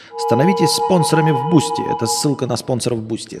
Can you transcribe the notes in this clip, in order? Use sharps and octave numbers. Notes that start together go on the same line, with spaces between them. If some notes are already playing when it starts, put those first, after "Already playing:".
A#4 G#5 B5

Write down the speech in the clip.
Становитесь спонсорами в Boosty. Это ссылка на спонсоров в Boosty.